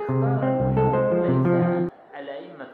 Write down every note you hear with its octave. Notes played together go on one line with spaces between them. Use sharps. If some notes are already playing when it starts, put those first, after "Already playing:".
Already playing: G#4
C3
G#3
C4
C2
G#3 A4
G#3 C5
F3
C3
F3
F3